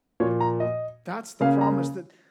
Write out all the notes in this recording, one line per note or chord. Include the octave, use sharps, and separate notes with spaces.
A#2 F3 A#3 C#5
A#5
D#5
C#3 A#3 C#4 F5
A#5